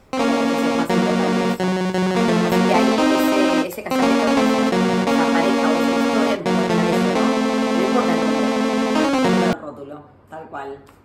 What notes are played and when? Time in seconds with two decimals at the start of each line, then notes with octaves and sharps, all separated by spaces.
0.13 C4
0.19 A#3 C#4
0.89 F#3 A#3
1.59 F#3
1.94 F#3
2.16 A#3
2.28 F3 A3
2.52 F#3 A#3
2.74 A3 C4
2.98 C4 D#4
3.91 C4
4.02 A#3 C#4
4.27 C#4
4.37 A3 C4
4.72 F#3 A#3
5.07 A#3 C#4
6.46 F#3 A#3
6.69 F3 A3
6.92 F#3 A#3
7.15 A3 C4
8.95 D#4
9.04 C#4
9.14 C4
9.24 F#3 A#3